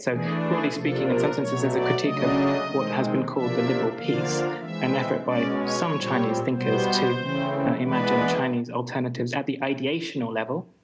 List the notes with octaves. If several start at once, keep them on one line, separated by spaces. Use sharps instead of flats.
E3 A3 D4 G#4
G#4
C3 F3 A#3 D4 A4
A#4
B2 F#3 A3 C#5
D5
C#3 F#3 A3 D4 D#5
D#3 G#3 C4
C3 F3 A#3 D4 E5
D3 F3 A#3 D4 F5
E3 G#3 C4 E5
B2 G#3 C#4 D5
C#5
A#2 G3 C4
B2 G3 B3 C5
C#3 E3 A3 C4
E3 G#3 B3 D4 B4